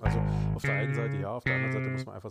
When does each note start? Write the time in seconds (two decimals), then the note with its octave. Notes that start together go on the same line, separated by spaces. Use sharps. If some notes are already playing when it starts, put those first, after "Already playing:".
0.05 G#1
0.64 C#3
1.46 C3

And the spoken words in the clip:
also auf der einen Seite ja, auf der anderen Seite muss man einfach